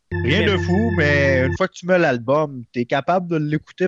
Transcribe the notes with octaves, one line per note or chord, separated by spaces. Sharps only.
F#2 E3 F4 A5 A6